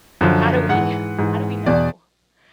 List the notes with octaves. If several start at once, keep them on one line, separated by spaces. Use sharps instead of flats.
F#2 D3 F3
G#2 E3 F#5
G#2 E3
E2 B2 D5